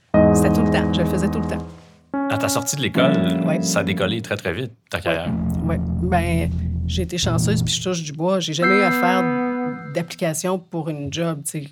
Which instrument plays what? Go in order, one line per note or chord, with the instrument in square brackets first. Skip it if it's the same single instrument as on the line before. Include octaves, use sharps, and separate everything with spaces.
[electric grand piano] E2 G#2 D#5
C#4
[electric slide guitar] D3 F3 G3 A#3 C#4 E5
[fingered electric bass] E1 F3 A3 C#4
F1 A#2 E3
[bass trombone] B3 [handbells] E6 G6 C7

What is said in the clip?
C'était tout le temps. Je le faisais tout le temps. À ta sortie de l'école, Ouais. ça a décollé très, très vite, ta carrière. Oui. Ben, j'ai été chanceuse, puis je touche du bois. J'ai jamais eu à faire d'application pour une job,